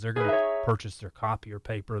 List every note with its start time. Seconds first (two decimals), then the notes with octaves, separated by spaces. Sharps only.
0.16 G#4
0.20 B4
0.24 D#4
0.28 E5
0.33 C#5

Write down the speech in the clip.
They're going to purchase their copier paper.